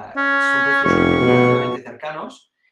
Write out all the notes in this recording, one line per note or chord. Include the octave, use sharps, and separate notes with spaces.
C#4
F1 C#6
B2